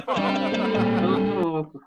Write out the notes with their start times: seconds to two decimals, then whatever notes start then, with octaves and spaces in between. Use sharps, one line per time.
0.17 G3 D4
0.28 C4
0.40 C4
0.52 A#3
0.63 A3
0.75 A#2
0.86 A#2
0.98 C3
1.09 D3